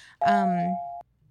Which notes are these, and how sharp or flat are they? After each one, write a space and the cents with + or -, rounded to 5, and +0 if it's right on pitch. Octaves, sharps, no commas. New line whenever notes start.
F5 +0 G#5 +5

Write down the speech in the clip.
um